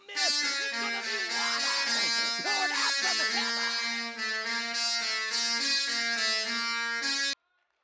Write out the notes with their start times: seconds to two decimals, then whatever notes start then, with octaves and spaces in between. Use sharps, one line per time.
0.15 D4
0.43 C#4
0.72 A#3
1.01 A3
1.29 A#3
1.58 C#4
1.87 A#3
2.45 D4
2.73 C#4
3.01 A3
3.30 A#3
4.17 A3
4.45 A#3
4.74 A#3
5.02 A3
5.31 A#3
5.60 C#4
5.88 A#3
6.16 A3
6.46 A#3
7.02 C#4